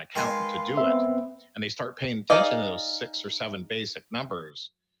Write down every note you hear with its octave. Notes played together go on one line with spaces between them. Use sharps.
D#3 G#3 B4 F5 G#5 C6
B3 C4 E5
D#4 G#4 D5 D#5 F5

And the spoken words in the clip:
accountant to do it, and they start paying attention to those six or seven basic numbers,